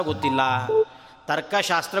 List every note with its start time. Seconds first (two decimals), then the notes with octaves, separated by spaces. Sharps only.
0.09 G2
0.23 A#5
0.49 A2
0.69 A4